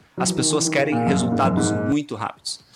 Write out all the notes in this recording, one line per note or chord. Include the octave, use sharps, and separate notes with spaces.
F#3
E3
D#3
E3
D#3
C#3
A#2
F#2
A#2
G#2
F#2
G#2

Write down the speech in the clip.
As pessoas querem resultados muito rápidos.